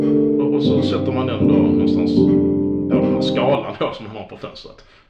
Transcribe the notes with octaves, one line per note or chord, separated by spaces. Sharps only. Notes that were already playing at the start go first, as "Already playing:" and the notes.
Already playing: D3 A3 D4 G4 A#4
G2 D#3 G3 C4
F2 D3 G3 A#3 D4
F2 D3 G3 D4 G4
D#3 G3 C4 D#4